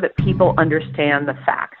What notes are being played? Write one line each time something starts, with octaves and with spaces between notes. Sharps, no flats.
C3 F#3 G3 C4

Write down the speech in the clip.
that people understand the facts